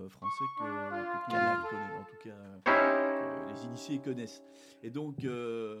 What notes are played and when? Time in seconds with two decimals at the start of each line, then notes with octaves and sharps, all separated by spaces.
0.24 C#6
0.59 D4
0.91 F4
1.30 F4
1.64 A4
2.66 C#4 D#4 E4 G4 C5 C#5